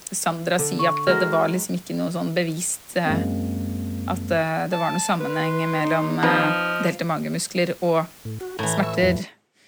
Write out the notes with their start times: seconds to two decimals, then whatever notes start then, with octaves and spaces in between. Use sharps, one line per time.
0.59 D3
0.79 C#6
1.07 G#3 F#4 A#4 F6
3.05 F#2 G#3 A#3 C4
4.72 A5
5.20 B4 C6
5.80 D#4
6.23 F3 C4 D#4 B4 D#5 F6
8.25 A2
8.40 F#4
8.59 A2 E3 A#5 G6 G#6
8.83 C#6 E6
9.03 F2 F3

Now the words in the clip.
Sandra si at det var liksom ikke noe sånn bevist eh, at eh, det var noe sammenheng mellom delte magemuskler og smerter